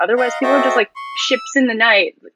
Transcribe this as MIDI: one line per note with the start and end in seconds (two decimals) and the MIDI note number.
0.17 0.38 75
0.17 0.38 77
0.17 0.38 78
0.17 0.38 82
0.17 0.38 84
0.42 0.77 66
0.42 0.77 69
0.42 0.77 72
0.42 0.77 75
0.42 0.77 76
0.42 0.77 79
0.96 1.19 84
0.96 1.19 85
1.19 1.50 88